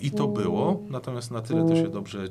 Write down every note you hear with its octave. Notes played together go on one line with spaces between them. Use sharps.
G#3
E3